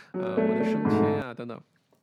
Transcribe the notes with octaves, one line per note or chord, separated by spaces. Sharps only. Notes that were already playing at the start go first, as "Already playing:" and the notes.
F#3
A3
A3
G#2